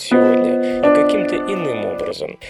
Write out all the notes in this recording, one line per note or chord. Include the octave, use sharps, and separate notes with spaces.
B3 F4 C5 D#5
D4